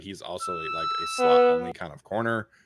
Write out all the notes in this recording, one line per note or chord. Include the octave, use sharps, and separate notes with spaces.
E6
B3